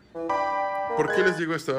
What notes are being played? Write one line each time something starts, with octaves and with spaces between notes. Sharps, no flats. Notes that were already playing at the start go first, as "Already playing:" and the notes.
E3
D4 G5 B5 D6
A#3
G#3 F#6 G#6 A6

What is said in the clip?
¿Por qué les digo esto?